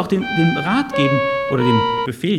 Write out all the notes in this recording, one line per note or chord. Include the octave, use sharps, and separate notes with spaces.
G5
C#5
A#4 B5